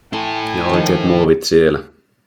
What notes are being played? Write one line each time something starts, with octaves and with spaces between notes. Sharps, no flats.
E4 A4 G5 G#5 C6
D#3 F3